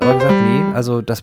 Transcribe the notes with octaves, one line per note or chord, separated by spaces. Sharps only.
B3
G4
C5
G3